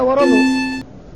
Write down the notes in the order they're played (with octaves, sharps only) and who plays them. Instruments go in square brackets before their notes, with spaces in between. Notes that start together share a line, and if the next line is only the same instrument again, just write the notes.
[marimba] C4 F4 B4 [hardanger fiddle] A5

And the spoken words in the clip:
ورضوا.